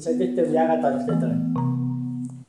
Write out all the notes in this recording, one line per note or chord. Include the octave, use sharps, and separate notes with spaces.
B3
E3 A3
C3 A#5